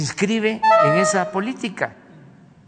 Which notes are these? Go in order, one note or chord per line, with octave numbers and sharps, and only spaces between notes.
A5
E5
D#5